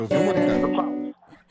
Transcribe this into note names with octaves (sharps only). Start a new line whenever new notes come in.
F#3 D4
D4
B3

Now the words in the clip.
ouviu, Era. Mônica? Qual?